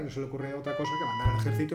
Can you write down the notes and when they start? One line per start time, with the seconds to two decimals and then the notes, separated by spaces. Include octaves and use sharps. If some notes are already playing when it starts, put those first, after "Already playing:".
0.41 G#4
0.66 D5
0.84 B5
1.25 A2
1.46 G#4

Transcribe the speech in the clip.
y no se le ocurre otra cosa que mandar al ejército